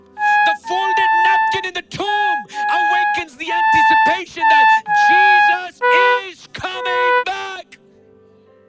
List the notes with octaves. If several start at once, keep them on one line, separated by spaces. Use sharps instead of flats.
G#5
A5
G#5
G#5
A5
A5
G#5
B4
B4